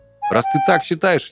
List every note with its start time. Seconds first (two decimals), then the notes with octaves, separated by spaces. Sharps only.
0.22 G#5
0.33 E5
0.43 G5